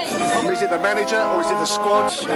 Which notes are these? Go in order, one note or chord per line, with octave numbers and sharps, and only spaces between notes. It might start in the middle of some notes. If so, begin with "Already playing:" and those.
D5
A#3
B4
A#3
F5
C4
E4
G#3
G#3
G#3
C4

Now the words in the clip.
Is it the manager or is it the squad?